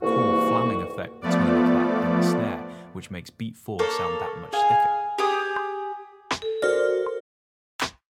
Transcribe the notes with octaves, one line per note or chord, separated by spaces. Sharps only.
C2 G#2 E3 A#3 F#4 C#6
F3 A3 B3 D5
A#3 A4 C#5
G#4 F5 G#5
G4 G#4 D#6
A4
F#4 A#4 C5 D5 F6